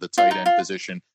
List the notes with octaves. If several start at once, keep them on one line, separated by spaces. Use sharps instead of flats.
F4
D#4
F4